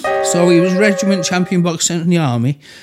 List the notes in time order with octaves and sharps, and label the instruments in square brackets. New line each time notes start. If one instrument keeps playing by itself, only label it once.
[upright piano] G4 D#5 [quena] C#5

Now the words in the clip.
So he was regiment champion boxer in the army.